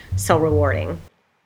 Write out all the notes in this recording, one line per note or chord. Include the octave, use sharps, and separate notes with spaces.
F#2
A2
F#2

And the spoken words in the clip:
so rewarding.